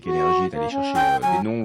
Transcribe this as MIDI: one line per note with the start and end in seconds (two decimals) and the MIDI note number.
0.06 0.46 66
0.53 0.68 58
0.72 1.08 61
0.96 1.17 79
1.22 1.39 54
1.22 1.37 80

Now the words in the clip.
qu'Énergie est allé chercher euh, des noms.